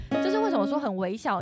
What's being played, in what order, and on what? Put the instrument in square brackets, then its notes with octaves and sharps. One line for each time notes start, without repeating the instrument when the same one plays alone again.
[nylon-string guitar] C#4 D#5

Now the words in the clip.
就是为什么说很微小？